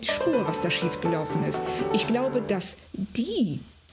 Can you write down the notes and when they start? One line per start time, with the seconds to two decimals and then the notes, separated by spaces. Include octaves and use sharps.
0.09 G2 D5
0.21 C5
0.33 D3 F#3 A3 B4
0.46 A4
0.57 G2 A4
0.82 D3 F#3 A3 B4
1.05 E2 A4
1.30 D3 F#3 A3 G4
1.54 E2 F#4
1.66 F#4
1.78 D3 F#3 A3 G4
1.90 A4
2.02 D2 A4
2.27 D3 G3